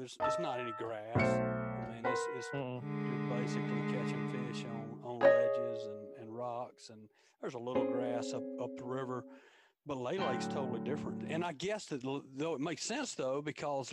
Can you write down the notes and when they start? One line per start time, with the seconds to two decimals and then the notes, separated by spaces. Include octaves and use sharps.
0.20 D#5 A5 E6
1.15 B1 A3 C5 C#7
2.04 A#4 B4 F#5 C6
2.80 D3 G#3
5.21 G#4 C#5 D#5
7.75 C4 C#4 G#4
10.17 A2 D3 F#3 F#4 G5 C6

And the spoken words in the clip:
It's, it's not any grass. I mean, it's it's mm-hmm. you're basically catching fish on on ledges and and rocks, and there's a little grass up up the river. But Lay Lake's totally different, and I guess that though it makes sense though because